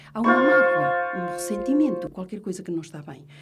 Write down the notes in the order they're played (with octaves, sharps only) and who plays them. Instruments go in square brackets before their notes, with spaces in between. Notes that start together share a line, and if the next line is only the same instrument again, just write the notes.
[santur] F4 C5 C#6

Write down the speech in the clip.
Há uma mágoa, um ressentimento, qualquer coisa que não está bem.